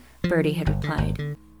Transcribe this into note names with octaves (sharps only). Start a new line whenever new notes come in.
F3
G1
D3
G#1
D3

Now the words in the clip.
Bertie had replied.